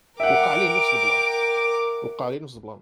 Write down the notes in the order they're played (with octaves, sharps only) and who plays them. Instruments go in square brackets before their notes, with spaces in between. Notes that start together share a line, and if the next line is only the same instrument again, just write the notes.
[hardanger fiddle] A#4 D6 [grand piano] E5 F#5 [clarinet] G5 [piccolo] D7